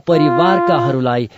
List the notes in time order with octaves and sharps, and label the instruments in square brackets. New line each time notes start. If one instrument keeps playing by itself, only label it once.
[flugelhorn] F4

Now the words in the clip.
परिवारकाहरूलाई